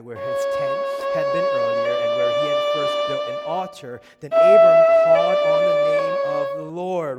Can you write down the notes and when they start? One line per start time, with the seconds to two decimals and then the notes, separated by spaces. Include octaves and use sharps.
0.20 C#5
1.03 C#5
1.85 D5
4.33 E5
5.15 D5
5.98 C#5